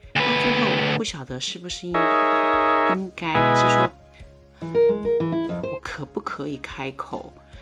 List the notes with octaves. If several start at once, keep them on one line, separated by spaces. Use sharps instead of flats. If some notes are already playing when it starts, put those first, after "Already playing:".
D2 B4
D#4 G#4 A#4 C#5 E5
B2 G#3 E4 B4 D#5 G#5
E3
A#4
G#3
A#4
E3
E4
F2
C5